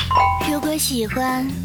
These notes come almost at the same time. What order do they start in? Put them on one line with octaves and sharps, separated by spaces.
C6 B5 G5